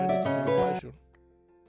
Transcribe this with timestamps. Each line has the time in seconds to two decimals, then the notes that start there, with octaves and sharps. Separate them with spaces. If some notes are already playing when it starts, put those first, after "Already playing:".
Already playing: F#3
0.09 D5 E5
0.25 C#3 C#5 D#5
0.46 B4 C#5
0.58 F#3